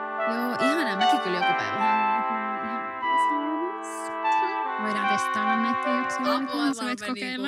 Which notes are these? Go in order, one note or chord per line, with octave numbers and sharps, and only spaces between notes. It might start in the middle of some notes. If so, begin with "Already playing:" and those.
Already playing: A3 D4 G4
E5
E5
F#5
C4 E4 G4 G5
A5
A3 E4 G4 B5
A5
C4 F#4
G5
G5
D5
C4 F#4 D5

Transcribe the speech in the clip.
Joo, ihanaa. Mäkin kyllä joku päivä haluan, että mulla on ihana joku sormus. Voidaan testailla näiden jaksojen Apua jälkeen, sä vaan meni kokeilla.